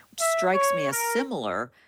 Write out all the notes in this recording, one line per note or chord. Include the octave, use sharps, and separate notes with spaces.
E5
C#5
A#4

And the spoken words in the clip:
strikes me as similar